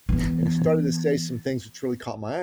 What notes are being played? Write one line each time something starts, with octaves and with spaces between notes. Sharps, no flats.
E3 B3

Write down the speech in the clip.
and started to say some things which really caught my eye.